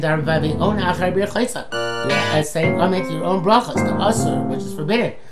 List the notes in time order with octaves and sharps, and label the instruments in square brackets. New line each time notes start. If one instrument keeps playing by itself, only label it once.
[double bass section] C#2 F#2 C3 E3 A3 B3
[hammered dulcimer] A#2 A#3 [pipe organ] D5 F6 [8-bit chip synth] F#6
[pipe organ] G#2 [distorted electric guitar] G#3 [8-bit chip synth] D5 B5 F#6
[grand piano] A2 F#3 A#3 C#4 C7
C4 C#7
D#1 G#2 A#3 C5 C7
D1 A2 C3 F5
G3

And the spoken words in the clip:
darvavi on achar bir chaysa. You're uh, saying amen to your own brachas, the asur, which is forbidden.